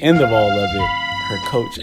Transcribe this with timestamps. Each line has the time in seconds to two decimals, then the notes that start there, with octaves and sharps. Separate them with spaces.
0.11 F5
0.79 B5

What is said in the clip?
end of all of it, her coach